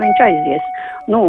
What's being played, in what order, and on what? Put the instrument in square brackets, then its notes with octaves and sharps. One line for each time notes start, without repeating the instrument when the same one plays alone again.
[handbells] F#5